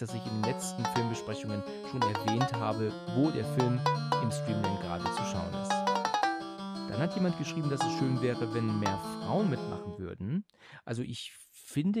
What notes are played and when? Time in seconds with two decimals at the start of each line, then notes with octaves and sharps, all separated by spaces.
0.09 F#3
0.25 B3
0.43 F#3 A4
0.61 F#3
0.79 B3
0.85 A4
0.96 F3 A#4
1.13 G#3
1.31 C#4
1.49 C#4
1.66 G#3
1.84 C#4
2.01 E4 B4
2.15 A#4
2.19 C#4
2.28 G#4
2.37 C#4 F#4
2.54 C#4 A#4
2.71 E4
2.89 F3
3.07 F3
3.24 A#3
3.42 D3
3.59 D3 A4
3.77 D3
3.86 B4
3.95 A#3
4.12 D3 B4
4.30 D3
4.47 F3
4.64 F3 A#4
4.82 F3
5.00 A#3
5.06 A#4
5.17 G3 A4
5.34 B3
5.53 G3
5.70 G3 G#4
5.87 B3 B4
5.95 A#4
6.05 B3 A4
6.14 G#4
6.23 E4 G4
6.40 G3
6.58 G3
6.75 E4
6.93 G3
7.11 B3
7.28 E3
7.45 E3
7.63 D4
7.80 E3 G#4
7.98 A3
8.16 D4
8.34 E3
8.51 D4
8.69 E3
8.86 E3 A4
9.03 A3
9.21 E3
9.38 F3
9.56 G#3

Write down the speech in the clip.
dass ich in den letzten Filmbesprechungen schon erwähnt habe, wo der Film im Stream denn gerade zu schauen ist. Dann hat jemand geschrieben, dass es schön wäre, wenn mehr Frauen mitmachen würden. Also ich finde